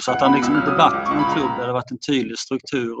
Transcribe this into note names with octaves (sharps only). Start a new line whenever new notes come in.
C#2 F#5
B2 B5
C#2 E6
F#3 F6
D#6
C#2 D6
C#2
C#2 C#6
B5
C#2 A#5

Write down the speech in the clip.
Så att han liksom inte varit i någon klubb där det varit en tydlig struktur